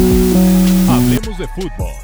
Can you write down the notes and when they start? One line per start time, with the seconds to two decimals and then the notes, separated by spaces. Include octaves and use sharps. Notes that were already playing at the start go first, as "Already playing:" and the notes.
Already playing: F#3 B3 F#4
0.32 F#3 E4
0.88 B2 B3 F#4